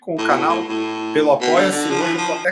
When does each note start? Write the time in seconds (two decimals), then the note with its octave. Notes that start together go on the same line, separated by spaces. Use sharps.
0.18 A2
0.29 B2
0.38 A2
0.49 A2
0.68 A2
1.41 B2
1.56 D3
1.71 D3
1.90 F3
2.01 E3
2.17 F3